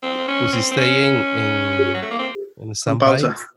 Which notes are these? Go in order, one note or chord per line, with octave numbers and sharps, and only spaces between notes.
C4
C#4
C4
C4
C#4
F#3
A3
A#3
C4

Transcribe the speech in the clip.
pusiste ahí en, en, en, pausa?